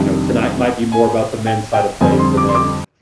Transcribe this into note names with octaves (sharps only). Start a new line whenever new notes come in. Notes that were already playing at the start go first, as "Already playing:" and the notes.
Already playing: F2 C3 D#3 G3 D4
G#5
G5
G5
F2 D3 G3 C4 G#5
C6
D6
C6
D6